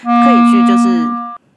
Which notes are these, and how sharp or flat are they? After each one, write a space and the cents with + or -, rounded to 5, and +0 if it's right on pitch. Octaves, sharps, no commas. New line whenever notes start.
A#3 +30